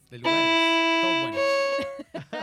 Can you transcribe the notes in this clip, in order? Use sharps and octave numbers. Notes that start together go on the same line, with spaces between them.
E4
C#5